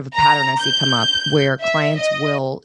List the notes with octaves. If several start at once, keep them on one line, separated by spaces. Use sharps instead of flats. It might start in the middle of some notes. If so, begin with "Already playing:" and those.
A#5
G6
E5
D#5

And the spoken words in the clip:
of a pattern I see come up where clients will